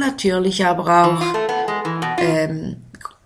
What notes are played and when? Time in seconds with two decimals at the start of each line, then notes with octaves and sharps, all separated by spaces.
1.04 E3
1.21 F4
1.34 A3
1.49 B3
1.68 G#3
1.85 E3
2.02 B2
2.18 F4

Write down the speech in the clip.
natürlich aber auch ähm,